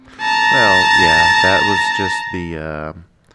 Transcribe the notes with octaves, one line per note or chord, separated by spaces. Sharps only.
A5 A#5